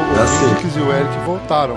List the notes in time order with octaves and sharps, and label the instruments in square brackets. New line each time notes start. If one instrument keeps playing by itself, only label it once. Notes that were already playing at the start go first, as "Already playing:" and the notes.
Already playing: [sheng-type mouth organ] D4 F#4 D5 A5
[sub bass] E2
E2
F#2
A2
B2
[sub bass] B2 [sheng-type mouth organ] F#4 A4 E5
[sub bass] E3
B2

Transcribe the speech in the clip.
o e o Eric voltaram,